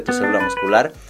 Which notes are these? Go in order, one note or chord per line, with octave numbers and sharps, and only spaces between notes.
B3
D4
B4
B4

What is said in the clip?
tu célula muscular,